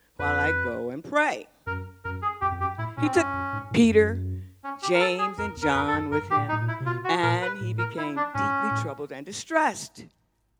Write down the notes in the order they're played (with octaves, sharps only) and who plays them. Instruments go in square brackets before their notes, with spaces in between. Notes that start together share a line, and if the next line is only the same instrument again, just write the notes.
[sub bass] F2 [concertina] B4
[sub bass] F#2 [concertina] A#4
[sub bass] F#2 [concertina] A#4
[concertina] G#4
[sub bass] F2 [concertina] G4
[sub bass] F2
[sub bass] F#2 [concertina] G4
[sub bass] A2 [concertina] E4
[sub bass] A#2 [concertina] C#4
[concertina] C4
[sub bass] G2 [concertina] C#4
[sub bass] F#2
G#2
A2
F2
F#2
[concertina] C#4
G4
A#4
A4
G#4
[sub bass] F2 [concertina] A#4
[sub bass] E2
[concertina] A#4
B4
[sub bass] F2 [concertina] A#4
[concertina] A4
[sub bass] F#2
[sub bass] G2 [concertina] A#4
[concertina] G4
[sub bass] A2
[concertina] D#4
[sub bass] A2
A#2
[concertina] E4
[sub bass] C3
[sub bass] B2 [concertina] F4
[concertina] F#4
[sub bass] A#2 [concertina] A#4
[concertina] B4
[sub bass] A2
[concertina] A#4
E4
D4
[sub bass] G#2 [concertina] C#4
[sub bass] A2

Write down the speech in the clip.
while I go and pray. He took Peter, James, and John with him and he became deeply troubled and distressed.